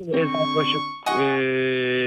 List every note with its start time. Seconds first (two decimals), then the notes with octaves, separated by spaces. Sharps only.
0.14 D3 C4 C#6
1.06 D#5 F#5 G#5 C#6